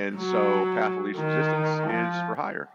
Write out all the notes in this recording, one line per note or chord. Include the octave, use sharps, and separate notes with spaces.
F#3
D#3
F3